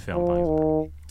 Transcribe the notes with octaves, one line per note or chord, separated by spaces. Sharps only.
F3
D#3